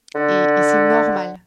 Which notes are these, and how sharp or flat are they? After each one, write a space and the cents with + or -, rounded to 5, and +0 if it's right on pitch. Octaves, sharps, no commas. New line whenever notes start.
D3 +15